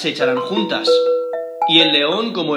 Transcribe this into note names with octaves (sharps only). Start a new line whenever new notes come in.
B4
C6
E4
B4
B4
E5
G#5
C#5
D6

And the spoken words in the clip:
se echarán juntas. Y el león como